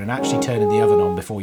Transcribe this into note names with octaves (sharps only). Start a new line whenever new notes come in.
D#3 F#3 G#3 C#4
G#4